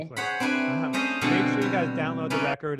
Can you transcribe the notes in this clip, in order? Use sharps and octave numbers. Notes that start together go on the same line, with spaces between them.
G#4 C5 C#5 F#5 B5
C4 D4 E4 B4 G#5
A3 C#4 C5 D#5 E5 A5
B2 D3 F3 G#3 C4 A4
G3
C#4 D#4 E4 B4 D5